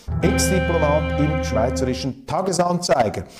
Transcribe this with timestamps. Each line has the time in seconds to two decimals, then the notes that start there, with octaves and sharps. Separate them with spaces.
0.08 D#2 A#2 E3
0.23 C4